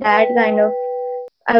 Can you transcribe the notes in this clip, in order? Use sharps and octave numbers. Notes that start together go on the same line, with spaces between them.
B4 G5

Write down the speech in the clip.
that kind of I